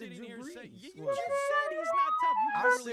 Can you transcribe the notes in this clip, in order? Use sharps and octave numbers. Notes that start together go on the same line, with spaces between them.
C#5
F5
C#5
D5
D#5
E5
C#6
D#6
B5
A5
G#5
B4